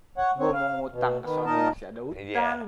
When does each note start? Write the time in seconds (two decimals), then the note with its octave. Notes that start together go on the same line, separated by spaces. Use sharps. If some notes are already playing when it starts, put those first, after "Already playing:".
0.17 C#5 F#5
0.39 C4 C#5
0.54 F5
0.92 B2
1.25 D#3 B3
1.46 A#2 D#4 A#4 D#5 A5